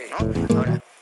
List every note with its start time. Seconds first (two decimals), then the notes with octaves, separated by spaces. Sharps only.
0.20 F1 A2
0.35 A1 E2
0.50 G#2 E3 G#3 A#3
0.65 A#2 D#3 F#3